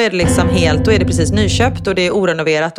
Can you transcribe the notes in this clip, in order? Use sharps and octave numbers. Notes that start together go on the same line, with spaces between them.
G1 E2 B3 C4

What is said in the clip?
är det liksom helt, då är det precis nyköpt och det är orenoverat